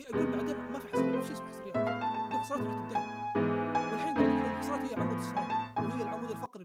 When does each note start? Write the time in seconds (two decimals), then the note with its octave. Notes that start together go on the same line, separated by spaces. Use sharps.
0.13 E2 C3 G#3 B3
0.93 C3 F3 A3 C4 B4
1.13 C5
1.74 A2 G#3 B3 E5
1.87 F5
2.01 A5
2.14 A5
2.31 A5
2.54 A2 G#3 B3
2.95 G#5
3.35 G#2 E3 G#3 B3
3.75 G#5
4.16 F2 D3 A3 C4
4.96 A2 F3 B3
5.37 G#5
5.50 A5
5.76 A2 E3 B3 G#5